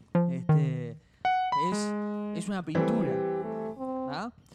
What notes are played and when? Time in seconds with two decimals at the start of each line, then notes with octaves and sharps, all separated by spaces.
0.15 F3
0.49 D#3
1.25 F#5
1.52 B5
1.72 G#3
2.75 E3 G3 A3 C4
3.05 G4
3.44 A3
3.77 C4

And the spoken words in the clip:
este, es, es una pintura, ¿ah?